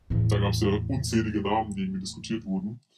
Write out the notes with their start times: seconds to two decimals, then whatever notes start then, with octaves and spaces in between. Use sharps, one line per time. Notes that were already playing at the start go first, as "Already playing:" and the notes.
0.10 E2 A2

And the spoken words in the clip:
Da gab es ja unzählige Namen, die irgendwie diskutiert wurden.